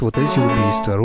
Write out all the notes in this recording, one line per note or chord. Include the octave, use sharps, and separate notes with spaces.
A3
F#3
C#4
A3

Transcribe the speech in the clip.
вот эти убийства,